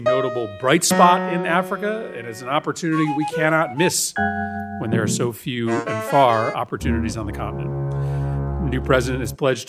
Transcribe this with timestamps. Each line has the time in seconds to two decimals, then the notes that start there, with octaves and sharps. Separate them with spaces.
0.06 D#5
0.91 F#3
2.93 C#6
3.06 G#5
3.20 G#5
3.32 B4
3.48 E5
3.61 F#5
3.76 A5
4.16 F#2 G#3 F5 G5 F#6 G#6
4.93 B2 E3 F#3 A3
5.66 A#2
5.87 A3
6.08 C#4
6.29 G#4
6.82 D#2
7.19 C#2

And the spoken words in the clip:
notable bright spot in Africa and is an opportunity we cannot miss when there are so few and far opportunities on the continent. The new president is pledged